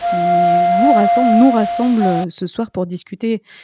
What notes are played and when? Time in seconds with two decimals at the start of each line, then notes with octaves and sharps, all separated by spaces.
0.01 F5
2.01 F#5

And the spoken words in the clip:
qui, vous rassemble, nous rassemble ce soir pour discuter